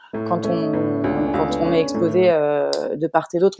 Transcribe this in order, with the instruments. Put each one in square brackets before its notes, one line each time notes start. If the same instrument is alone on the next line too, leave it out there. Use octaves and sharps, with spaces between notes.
[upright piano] A2 [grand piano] A3
[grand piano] A3 [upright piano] C#4
[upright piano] A2 [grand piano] B3
[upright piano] C#2 [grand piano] C#4
[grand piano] D4
C#4
[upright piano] C#2
[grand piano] B3
[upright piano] C#4
[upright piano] A2 [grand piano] A3